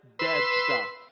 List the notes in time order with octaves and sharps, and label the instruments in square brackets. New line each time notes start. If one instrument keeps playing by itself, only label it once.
[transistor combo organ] B4 C6 E6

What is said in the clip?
Dead stuff.